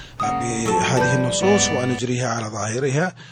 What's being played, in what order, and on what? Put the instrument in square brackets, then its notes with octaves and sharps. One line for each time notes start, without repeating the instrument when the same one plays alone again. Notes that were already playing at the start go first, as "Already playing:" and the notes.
[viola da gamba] C#3 A#3 [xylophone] F#5 D#6
[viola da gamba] F3 [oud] F#3 A4
[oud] G3 B4 [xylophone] A5 G6
[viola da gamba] G#2 B3 D5